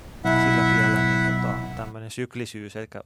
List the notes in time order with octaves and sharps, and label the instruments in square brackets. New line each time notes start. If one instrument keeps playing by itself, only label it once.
[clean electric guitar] B1 [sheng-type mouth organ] E4 E5 F#5